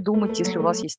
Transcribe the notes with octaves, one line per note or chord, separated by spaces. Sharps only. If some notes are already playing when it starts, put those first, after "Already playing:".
A3
A3
F#3
A3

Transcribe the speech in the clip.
думать, если у вас есть